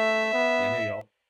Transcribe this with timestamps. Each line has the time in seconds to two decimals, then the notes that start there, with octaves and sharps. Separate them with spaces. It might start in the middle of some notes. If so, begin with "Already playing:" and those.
Already playing: A3 E5
0.34 B3